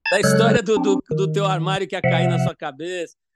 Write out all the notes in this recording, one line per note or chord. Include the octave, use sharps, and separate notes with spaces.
A5 G#6 A6
C#3 F#3 G#3 A4 C#5 F#6
C4 D4
D#3
C3 F3 E5 F#5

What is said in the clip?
Da história do, do, do, teu armário que ia cair na sua cabeça.